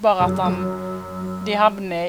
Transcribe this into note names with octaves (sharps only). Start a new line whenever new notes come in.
F#2 F#3